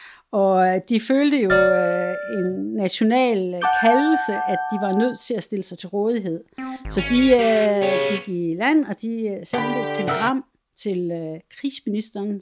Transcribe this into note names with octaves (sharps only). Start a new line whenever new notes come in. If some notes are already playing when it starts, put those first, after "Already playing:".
D5 F6
F#5 A5 D6 G6
C4
G#1
C#4
G3 A3 G4
C#3 B3 C#5
B2 D3 G4 B5
C#3 A#4 E5 F#5 G5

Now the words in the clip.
Og øh, de følte jo øh, en national kaldelse, at de var nødt til at stille sig til rådighed. Så de øh, gik i land, og de øh, sendte et telegram til øh, krigsministeren,